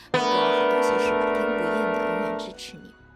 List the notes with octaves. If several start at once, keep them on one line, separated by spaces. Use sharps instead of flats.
A3 B3 D4 A#4